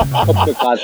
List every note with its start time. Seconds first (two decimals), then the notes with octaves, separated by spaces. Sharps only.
0.01 C#3
0.11 B2
0.22 G#2
0.34 F#2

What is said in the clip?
kommt mir gerade